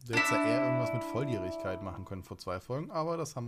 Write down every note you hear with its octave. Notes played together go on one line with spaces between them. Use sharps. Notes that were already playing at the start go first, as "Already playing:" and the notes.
D4 E4